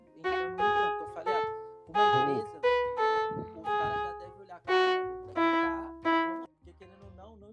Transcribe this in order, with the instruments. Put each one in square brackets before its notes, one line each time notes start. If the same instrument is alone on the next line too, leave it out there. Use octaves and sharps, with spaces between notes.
[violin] F#4
G#4
A4
G#4
B4
A4
G#4
F#4
E4
E4